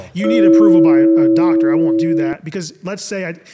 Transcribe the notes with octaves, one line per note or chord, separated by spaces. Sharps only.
E4 C#5